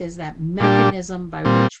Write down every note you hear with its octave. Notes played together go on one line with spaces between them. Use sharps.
A#2 G3 D4 G4
A#2 G3 C4